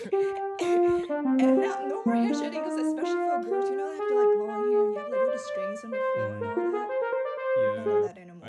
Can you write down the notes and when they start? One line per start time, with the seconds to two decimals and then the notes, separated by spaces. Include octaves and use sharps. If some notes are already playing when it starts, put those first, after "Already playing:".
0.12 G4
0.61 F4
1.09 D4
1.25 C4
1.42 C4
1.57 G4
2.06 A#3
2.30 D4
2.55 D#4
3.02 F4
3.51 G4
3.99 G#4
4.47 G#4
4.96 D5
5.12 C5
5.28 D5
5.44 D5
5.92 C5
6.41 A#4
6.57 F4
6.73 G#4
6.89 C5
7.02 A#4
7.13 C5
7.25 D5
7.37 C5
7.86 G#4